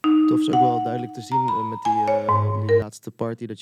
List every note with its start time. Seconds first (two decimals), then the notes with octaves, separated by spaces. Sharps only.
0.04 D#4
0.53 F#5
1.32 A#5
1.48 B5
1.85 G#5
2.08 C#5
2.29 G#2
2.69 A#4